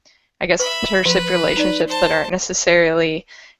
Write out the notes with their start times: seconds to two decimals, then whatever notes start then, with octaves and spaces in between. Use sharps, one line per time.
0.60 B4 E5 B5
1.05 F3 B4
1.57 D#4 D5
1.88 C5 A5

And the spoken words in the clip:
I guess, mentorship relationships that aren't necessarily